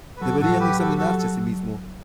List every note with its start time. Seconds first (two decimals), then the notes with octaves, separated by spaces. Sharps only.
0.17 B4
0.21 F#3 F#4 A4
0.41 A2 F#4 A4
0.60 F#3 G4 B4
0.79 F#4 G4 A4
0.98 F#3 F#4 A4
1.18 F#3 A4